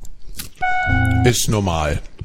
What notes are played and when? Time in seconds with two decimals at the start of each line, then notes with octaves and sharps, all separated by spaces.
0.62 F#5
0.87 E2 A2 C4